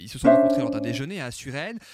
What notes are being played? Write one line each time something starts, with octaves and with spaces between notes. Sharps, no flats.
C#4 D4 C5 E5